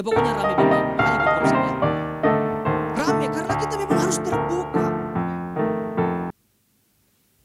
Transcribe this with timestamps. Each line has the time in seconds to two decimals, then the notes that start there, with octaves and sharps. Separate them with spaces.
0.11 A4
0.16 D2 A#4
0.44 D#5
0.58 C3 D#3 G3 A#3
0.71 D#5
0.99 D2 F5
1.20 F5
1.26 D#5
1.40 C3 D#3 G3 A#3
1.54 C5
1.82 D#2 D5
2.23 D3 A3 D#5
2.65 D#2 C5
3.07 D3 A3
3.49 D2
3.90 D3 F3 A3
4.32 D2 A#4
4.74 D3 F3 A3
5.15 F2
5.56 D#3 A3
5.97 F2 A4